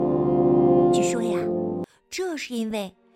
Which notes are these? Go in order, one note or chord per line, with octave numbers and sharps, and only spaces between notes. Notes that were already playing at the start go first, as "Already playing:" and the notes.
Already playing: D2 C3 F3 G3 C4 F4
G2 F3 A3 C4